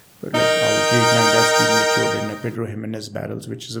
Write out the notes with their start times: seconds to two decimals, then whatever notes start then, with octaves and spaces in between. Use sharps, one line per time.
0.34 D#4 A#4 G5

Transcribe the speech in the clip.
But like our J89, that's been matured in a Pedro Ximenez barrels, which is a